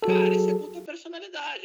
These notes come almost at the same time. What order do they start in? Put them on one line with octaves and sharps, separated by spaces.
A4 F#4 F#3 G#4